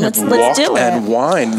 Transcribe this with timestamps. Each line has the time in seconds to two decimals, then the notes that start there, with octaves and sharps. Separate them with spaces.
0.18 G#4
0.24 C#4
0.30 A#4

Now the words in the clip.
Let's walk let's do it. Walk and wine.